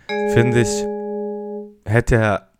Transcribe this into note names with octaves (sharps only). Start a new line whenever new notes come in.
G#3 G#4 D5